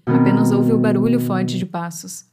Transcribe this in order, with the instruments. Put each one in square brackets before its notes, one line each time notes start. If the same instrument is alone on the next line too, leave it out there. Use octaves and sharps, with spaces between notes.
[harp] B2 D#3 B3 C4 A#4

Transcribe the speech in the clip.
Apenas ouve o barulho forte de passos.